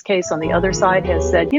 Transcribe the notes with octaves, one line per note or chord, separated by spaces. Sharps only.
A2 E5
G1 A#2 F3 G#4 G#5 B5
D#3 A#3 F4
F#3 B4
D#2 B3 G4 G#4 B4 C#5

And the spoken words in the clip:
case on the other side has said, you